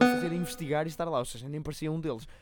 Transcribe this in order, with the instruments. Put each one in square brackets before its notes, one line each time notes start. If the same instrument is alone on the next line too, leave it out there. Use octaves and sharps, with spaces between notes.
[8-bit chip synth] B3 F#5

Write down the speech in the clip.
ele fazia era investigar e estar lá, ou seja, nem parecia um deles.